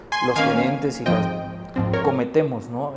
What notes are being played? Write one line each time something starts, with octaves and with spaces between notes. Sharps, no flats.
G#5 C6
D#3 A#3 C#4 F5 G#5
G#2 F3 C4 D#5 G5
G#2 F3 C4
A#4 C#5